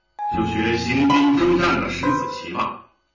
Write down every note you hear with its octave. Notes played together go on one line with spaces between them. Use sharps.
G#5
F2 A#2
F4 F#4 B5
F#1 F3 C4
B4 C5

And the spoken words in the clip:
就学行军征战的石子棋吧。